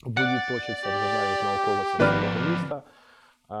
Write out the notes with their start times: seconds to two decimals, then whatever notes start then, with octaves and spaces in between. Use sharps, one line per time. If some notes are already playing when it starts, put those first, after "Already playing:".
0.17 D5 F#5
0.85 G4
2.00 G#1 F3 B3 B4 D5 F6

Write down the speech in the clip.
бої точаться вже навіть на околицях самого міста